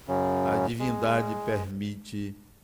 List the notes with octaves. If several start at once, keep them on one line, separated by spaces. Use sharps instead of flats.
F#2 C#3
G#3